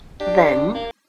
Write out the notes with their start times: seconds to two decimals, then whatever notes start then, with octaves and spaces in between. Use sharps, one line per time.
0.20 D4 G4
0.75 A#3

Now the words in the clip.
吻，